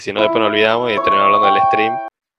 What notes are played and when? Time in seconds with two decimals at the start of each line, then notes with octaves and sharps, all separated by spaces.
0.18 E4
0.97 C#5
1.43 G5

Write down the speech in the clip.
si no después nos olvidamos y terminamos hablando del stream